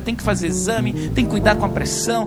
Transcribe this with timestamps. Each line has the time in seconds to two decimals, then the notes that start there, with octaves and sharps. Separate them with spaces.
0.25 B1
0.48 F#3
0.77 B2
0.93 D#3
1.08 A1
1.23 D#3
1.38 G#1
1.55 F1
1.75 C#2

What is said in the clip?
tem que fazer exame, tem que cuidar com a pressão,